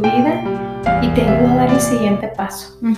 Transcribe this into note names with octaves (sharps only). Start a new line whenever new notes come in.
A#2 G5
G3
E2 F5
C3 E5
A#2 D5